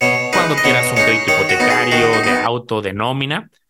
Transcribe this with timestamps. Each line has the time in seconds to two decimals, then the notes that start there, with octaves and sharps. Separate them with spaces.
0.01 B2 C#5
0.33 G#3 D#4 B4
0.58 D#5
0.64 B2 C#5
0.97 G#3 D#4 C#5
1.28 D#3 C#5
1.49 F#4
1.60 B3 D#4
1.71 G#4
1.92 D#3 F#4
2.13 D#4
2.24 B3 D#4